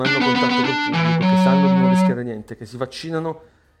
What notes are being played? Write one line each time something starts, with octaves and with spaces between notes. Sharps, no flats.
D4
B3
B3
B3
D4
E3
F#3